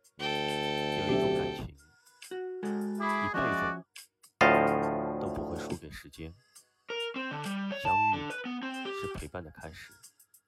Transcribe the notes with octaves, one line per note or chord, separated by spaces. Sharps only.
D2 A4 G5
B1 C4 G4 E5
F#4
G#3 F#4 A4
E4 G#4 B5 D6
F3 G#3 C#4 F#4 D5 E5
D2 A2 F3 D#5 F5 A5
A#4
C4
D3
G3
C#5
A5
D3
B4
B3
C4
G4